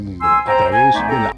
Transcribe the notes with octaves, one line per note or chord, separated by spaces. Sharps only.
G#5 C6 E6
C5 G5 A#5
G#5
A3 B3 D#4 C5 D5 E5
A4 G5 A#5